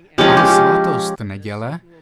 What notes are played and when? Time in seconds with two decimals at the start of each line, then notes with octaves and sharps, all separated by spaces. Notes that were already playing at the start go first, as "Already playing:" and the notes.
0.18 F3 G#3 C#4 G4
0.37 G4